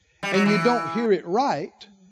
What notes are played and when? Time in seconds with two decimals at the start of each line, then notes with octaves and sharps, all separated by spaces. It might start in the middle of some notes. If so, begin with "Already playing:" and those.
0.23 G3
0.34 F#3
0.45 E3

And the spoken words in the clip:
and you don't hear it right,